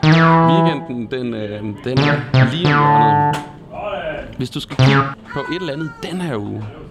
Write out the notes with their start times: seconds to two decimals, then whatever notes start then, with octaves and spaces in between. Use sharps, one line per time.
0.03 D#3
0.12 E3
1.97 C#3
2.02 D3
2.34 C3
2.65 D3
4.79 C3
4.86 C#3